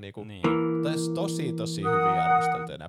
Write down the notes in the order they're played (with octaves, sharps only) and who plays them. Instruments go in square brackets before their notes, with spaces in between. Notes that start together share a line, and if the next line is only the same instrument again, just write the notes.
[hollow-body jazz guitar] E3 A#3
[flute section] A#4 F#5 D#6